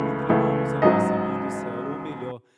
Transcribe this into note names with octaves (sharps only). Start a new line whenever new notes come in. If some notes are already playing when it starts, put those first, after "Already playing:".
Already playing: C#2 C#3 E3 A3 B4
C#2 C#3 E3 A3
A1 G#2 F#3 D#5